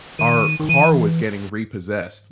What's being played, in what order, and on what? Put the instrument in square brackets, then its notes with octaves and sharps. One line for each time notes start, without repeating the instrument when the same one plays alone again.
[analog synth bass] D#3 [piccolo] D#7
[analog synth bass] D#3
[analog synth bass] E3 [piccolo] D#7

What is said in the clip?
our car was getting repossessed.